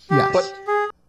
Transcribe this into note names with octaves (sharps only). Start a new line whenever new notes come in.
G4
G#4